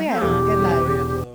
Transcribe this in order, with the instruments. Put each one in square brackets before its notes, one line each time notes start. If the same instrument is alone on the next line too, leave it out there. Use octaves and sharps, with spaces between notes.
[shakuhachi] A4
[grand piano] E1 E2 E3 [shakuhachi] G4